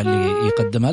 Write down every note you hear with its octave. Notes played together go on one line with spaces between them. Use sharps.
F#4
G#4
A#4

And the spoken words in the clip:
اللي يقدمها.